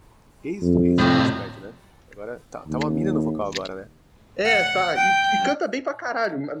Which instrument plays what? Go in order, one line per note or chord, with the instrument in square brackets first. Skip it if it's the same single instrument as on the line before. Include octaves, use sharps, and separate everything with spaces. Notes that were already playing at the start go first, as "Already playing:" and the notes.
[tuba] F2
[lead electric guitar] A2 C3
[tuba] D#2
[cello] F#5
G5